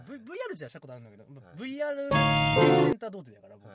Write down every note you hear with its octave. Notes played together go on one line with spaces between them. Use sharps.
A1 D3 A3 D#4 C#5 F5
C3 D#3 D4 F4 F#4 A4 C5